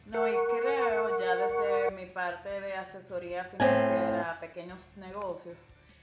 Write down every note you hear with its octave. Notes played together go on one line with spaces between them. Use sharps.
A#4 F#5 C#6
A2 C4 G#5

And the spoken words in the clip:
No, y creo ya desde mi parte de asesoría financiera a pequeños negocios,